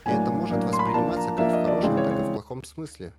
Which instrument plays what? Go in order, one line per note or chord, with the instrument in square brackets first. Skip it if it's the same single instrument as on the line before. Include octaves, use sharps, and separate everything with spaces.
[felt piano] A2 F#3 A#3 D4 G#5
A2 F#3 A#3 D4
C6
B5
A#5
F3 A#3 D4 A5
A#5
F3 A#3 D4 E5
D#5
D5
C#3 E3 G#3 C4 D5
C#5
C#5